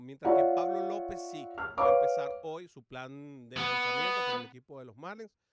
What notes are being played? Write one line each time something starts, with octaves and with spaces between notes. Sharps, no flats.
F4 C#5 D5 E5 F#5
F6
B4 C#5 F5 D6
B3